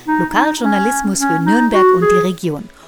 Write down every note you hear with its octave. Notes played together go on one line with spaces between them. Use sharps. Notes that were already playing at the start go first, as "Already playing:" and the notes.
D#4
D#4
C#4
C#4
D#4
F#4
G#4